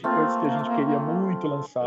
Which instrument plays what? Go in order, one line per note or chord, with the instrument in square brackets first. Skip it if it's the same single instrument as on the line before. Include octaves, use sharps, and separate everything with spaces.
[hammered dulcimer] A3 C4 F4 [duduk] A#3